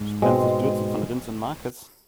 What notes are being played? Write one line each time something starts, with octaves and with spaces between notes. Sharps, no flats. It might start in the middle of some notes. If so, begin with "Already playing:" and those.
Already playing: G#2
B2 G#3 C4